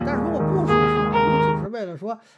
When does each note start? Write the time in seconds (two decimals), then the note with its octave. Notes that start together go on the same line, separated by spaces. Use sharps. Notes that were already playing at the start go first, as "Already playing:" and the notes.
Already playing: D#2 A#2 F3
0.11 G#3
0.40 D#3
0.69 D#2 G#4
0.98 G#3
1.13 A#4
1.27 D#3